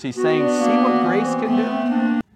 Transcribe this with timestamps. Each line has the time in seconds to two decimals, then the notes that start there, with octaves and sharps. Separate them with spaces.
0.16 B3 F#4
0.38 D4
0.59 A#3
0.81 F#4
1.04 E3
1.25 C4
1.46 A3 B3
1.68 C4
1.90 A#3 D4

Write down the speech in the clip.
he's saying, See what grace can do?